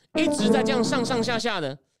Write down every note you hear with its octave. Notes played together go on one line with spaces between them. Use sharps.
C2 D#4
D4
C3 D#3 F#3 G#3 B3
A#3
A3
C2
C3 D#3 F#3 B3
C2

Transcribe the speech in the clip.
一直在这样上上下下的。